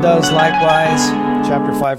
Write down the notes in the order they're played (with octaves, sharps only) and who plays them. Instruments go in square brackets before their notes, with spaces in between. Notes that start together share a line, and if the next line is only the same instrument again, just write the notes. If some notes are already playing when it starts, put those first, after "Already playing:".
Already playing: [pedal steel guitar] D3 F#3 B3
F#5
G#5
G#5
G#5
D3 G#3 B3